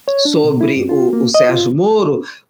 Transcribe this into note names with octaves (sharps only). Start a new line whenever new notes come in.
C#5
D4
B2
E4
G2
F4
A#3
D#5
F4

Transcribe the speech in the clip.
sobre o, o Sérgio Moro,